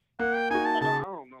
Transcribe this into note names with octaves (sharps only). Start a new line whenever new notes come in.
A#3 F#5
G5
D#4 F#4 G#5
A5
C#3 A5